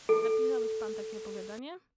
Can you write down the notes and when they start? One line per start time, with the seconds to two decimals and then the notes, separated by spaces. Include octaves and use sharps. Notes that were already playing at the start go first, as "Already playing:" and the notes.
0.09 A4